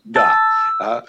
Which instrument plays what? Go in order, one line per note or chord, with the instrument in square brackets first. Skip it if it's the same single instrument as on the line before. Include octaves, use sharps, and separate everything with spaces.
[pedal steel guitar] A5 [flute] E6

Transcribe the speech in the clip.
да. А